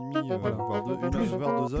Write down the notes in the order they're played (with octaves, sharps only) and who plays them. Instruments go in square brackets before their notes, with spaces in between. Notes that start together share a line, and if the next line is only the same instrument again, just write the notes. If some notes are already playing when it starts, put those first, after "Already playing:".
Already playing: [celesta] B4 F5 A#5
[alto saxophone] D#4
F#3
G#3
[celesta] F4 B4 F#5 A#5
[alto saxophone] G#3
F#3
F3
F3
F#3
[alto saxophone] A#3 [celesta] G#4 C#5 F5 B5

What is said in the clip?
demie, euh, Voilà. voire deux, une Plus- heure, voire deux heures.